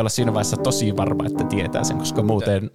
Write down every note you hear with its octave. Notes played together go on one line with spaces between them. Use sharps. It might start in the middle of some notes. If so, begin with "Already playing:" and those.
D#2 D#3 G3 B3
D3 G3 D4 G4
D3 G3 D4 G4
D#2 D#3 B3 D#4
D#2 D#3 B3 D#4
D#3 G#3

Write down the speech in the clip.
olla siinä vaiheessa tosi varma, että tietää sen, koska muuten